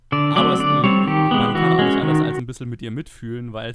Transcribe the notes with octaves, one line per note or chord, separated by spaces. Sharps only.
D3 D5
F#3 A3 C4 D5
D3 D5
G3 C4 C#5
D#3 G4
G#3 B3
E3 F#4
G#3 C#4
D#3